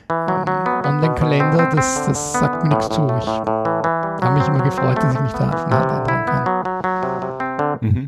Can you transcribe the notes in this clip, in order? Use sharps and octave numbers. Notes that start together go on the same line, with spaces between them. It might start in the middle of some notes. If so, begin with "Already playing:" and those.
E3
F#3
F#3
B3
B3
B2
B2
C4
C4
C4
D3
D3
B3
E3
A2
A2
A3
A2
A2
E3
E3
G3
F#3
C4
F#3
C4
A3
A3
B3
E3
C3
D3
E4
B3
F#3
F#3
F#3
C3
C3
C4
D3